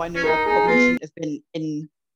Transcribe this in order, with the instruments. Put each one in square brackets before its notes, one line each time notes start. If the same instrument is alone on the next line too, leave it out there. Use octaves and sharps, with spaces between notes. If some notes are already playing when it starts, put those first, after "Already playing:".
[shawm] C#4
[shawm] D#4 [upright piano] A#4
[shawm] D#4 [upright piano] G#4
[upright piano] B3 [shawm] F4